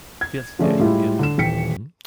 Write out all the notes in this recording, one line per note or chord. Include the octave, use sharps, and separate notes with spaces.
G#6
D3 F3 A3 C#4 G#4 D5
A2 G3 G#3 E4 F4
D3 E7
D#1 E3 G5 B6 C#7